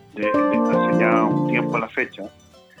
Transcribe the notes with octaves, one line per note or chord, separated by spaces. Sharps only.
C5
D4 D5
A#3
F3 C5
F3
D4
D3
A#3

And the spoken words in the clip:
hace ya un tiempo a la fecha,